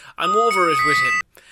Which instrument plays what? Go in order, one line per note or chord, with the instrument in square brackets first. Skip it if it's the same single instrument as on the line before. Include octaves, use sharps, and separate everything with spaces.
[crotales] D#6
C#7
B6
E7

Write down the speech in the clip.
I'm over it with him.